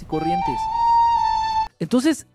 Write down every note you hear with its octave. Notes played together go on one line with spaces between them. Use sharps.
G5
A#5
A5
A#5
A5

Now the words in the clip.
y corrientes. Entonces